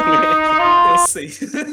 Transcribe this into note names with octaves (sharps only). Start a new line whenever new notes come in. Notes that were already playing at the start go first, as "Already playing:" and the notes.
Already playing: D#4
D#4
F4